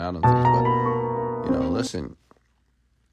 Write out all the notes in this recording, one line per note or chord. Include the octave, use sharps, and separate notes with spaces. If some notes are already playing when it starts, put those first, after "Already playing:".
B2 A5
A#5
A#3
B5
A#3 C#6
A#3
C4